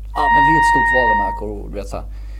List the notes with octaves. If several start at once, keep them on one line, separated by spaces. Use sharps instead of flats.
A#5